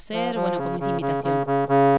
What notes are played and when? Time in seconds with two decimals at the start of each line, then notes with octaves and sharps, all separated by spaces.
0.13 F3
0.35 F3
0.58 C#3
0.80 C#3
1.02 C#3
1.24 C#3
1.47 C#3
1.68 C#3